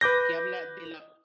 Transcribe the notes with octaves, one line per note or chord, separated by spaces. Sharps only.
B4 D6 G6 A#6